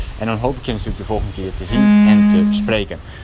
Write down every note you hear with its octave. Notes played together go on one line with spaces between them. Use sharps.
G#3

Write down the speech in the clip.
En dan hoop ik je natuurlijk de volgende keer te zien en te spreken.